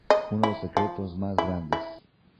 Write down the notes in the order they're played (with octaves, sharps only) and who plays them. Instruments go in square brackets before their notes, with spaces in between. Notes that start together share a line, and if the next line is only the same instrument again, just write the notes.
[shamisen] D#5
E4
F3
E4
E4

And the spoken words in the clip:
uno de los secretos más grandes.